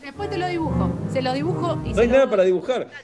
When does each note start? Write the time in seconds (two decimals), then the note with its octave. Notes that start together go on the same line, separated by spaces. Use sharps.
0.14 F2 D3
0.64 D#2 B2 F3 G3 C4 C#4
0.93 G#2 C3 D#3 E3 G3 G#3
1.42 C3 D#3
1.82 B1 F2 A#2 G#3 A3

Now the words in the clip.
Después te lo dibujo, se los dibujo y No se hay nada para dibujar.